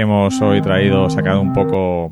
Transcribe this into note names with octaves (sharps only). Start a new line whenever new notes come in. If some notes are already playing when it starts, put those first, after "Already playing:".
C4
D#3
G#3
C3
C4
D#3
G#3
C3
C4
D#3